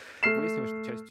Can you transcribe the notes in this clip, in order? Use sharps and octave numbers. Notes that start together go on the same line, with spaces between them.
A3 F6 C7 E7